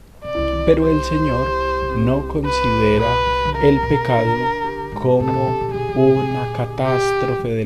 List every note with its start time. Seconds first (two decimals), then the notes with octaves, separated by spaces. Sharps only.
0.24 C3 D5
0.38 C#3
0.53 D#3
0.67 D3
0.80 C5
1.82 C#3
1.89 C3
2.45 B4
2.93 A#2
2.99 B2 B4
3.27 C3
3.45 D3
3.54 C#3 A#4
3.83 B2
4.92 G#2
5.20 A2 A4
5.27 B2
5.34 A#2
5.47 C3
5.61 B2
5.68 C3
5.74 B2 G#4
5.89 B2
6.02 A#2
6.16 A2
6.30 A#2
6.85 G4
7.39 A2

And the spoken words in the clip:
Pero el Señor no considera el pecado como una catástrofe de